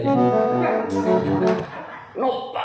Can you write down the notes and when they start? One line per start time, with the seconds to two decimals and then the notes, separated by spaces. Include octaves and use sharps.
0.04 C#4
0.14 B2 B3
0.31 A3
0.49 B2
0.67 A3
0.85 G2
1.03 F#3 A3
1.21 G2
1.37 F#3 A3